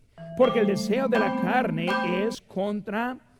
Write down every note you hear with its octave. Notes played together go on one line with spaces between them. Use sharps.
E3
G3 A4 C5 G5 D6
A3
A3
B3
C4 C5 G5 B5 D6 G6
A3
B3
A3
A3
A3 C5 G5 B5 D6 G6
B3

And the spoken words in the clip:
porque el deseo de la carne es contra